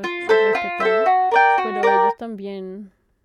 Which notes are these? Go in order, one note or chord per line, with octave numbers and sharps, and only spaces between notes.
F4
A4 C5 E5
F4
A4 C5 E5
F#4
A#4 D5 G5
F#4
A#4 D5 G5